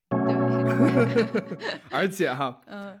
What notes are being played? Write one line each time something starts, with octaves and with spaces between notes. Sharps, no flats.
B2 F#3 A3 C#4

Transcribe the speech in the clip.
对，而且哈，嗯。